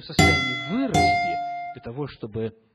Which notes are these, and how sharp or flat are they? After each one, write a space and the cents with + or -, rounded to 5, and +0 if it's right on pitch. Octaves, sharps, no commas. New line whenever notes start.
F5 -45
F5 +10